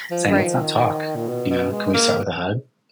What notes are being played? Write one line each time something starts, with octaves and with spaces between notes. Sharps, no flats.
F3
D#3
F3
D#3
A#2
B2
B2
G#3
A#3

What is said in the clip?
saying, right. let's not talk. You know, can we start with a hug?